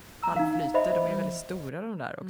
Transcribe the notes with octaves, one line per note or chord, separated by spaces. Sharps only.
A#5 E6
D#4 F5
C5 D#5 E5 B5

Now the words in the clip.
halvflyter. De är ju Mm. väldigt stora de där också.